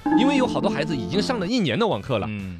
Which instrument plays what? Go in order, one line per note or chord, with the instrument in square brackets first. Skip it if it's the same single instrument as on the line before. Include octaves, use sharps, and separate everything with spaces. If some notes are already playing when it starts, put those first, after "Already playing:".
[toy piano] D4
[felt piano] F3 [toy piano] D#4
[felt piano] A3
A3
F3
F2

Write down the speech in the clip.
因为有好多孩子已经上了一年的网课了，嗯。